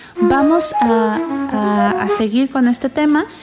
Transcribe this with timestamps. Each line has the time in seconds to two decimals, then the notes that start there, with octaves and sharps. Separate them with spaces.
0.17 F4
0.38 D#5
0.73 G#5
0.88 A#4
1.14 E4
1.28 C#4
1.50 C4
1.62 G4
1.77 F5
1.89 F#4
2.07 G#4